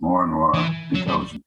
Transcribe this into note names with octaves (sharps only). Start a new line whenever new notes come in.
E3
F#3
G3